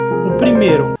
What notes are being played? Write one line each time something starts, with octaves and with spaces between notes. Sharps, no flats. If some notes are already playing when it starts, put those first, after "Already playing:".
Already playing: C3 G#3 A#4
F3 G#4
D2 C5
D5
G#3
C5
C3 A#4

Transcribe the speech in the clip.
O primeiro.